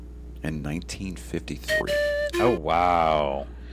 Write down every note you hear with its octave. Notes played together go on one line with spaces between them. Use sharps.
D#5
D5
F4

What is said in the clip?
in 1953. Oh wow!